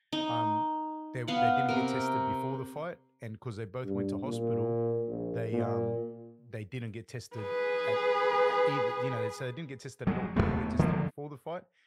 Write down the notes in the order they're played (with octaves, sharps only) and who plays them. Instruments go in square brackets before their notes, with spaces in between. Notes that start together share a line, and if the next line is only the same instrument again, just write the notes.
[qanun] D#4
B3 F5 F#5
C3 A#4
[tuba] G2
A#2
A#1
A#2
[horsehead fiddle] G#4 B4
[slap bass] F#3 G#3
D#2 A2 A3 B3
D3 F3 G#3 A#3